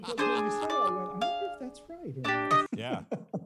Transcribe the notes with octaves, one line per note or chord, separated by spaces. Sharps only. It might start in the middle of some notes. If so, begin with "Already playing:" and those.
D4 G#4 C5
D5
F5
D4 G4 D5
D#5